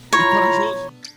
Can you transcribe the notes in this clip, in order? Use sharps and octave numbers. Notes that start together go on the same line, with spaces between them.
E4 F4 C#5 A#5